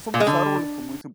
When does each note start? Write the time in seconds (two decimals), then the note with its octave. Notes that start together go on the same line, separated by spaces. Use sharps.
0.14 A#2
0.20 G#3
0.27 D3